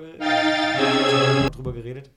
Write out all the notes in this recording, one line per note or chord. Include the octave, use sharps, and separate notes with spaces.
D#4 F5 G5 A6
C3 C#4 G#4 E6 G#6